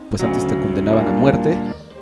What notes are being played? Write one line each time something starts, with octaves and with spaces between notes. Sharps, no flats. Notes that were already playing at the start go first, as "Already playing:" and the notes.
D2 C#3 F#3
A#2 G3 A#3 D4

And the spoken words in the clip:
pues antes te condenaban a muerte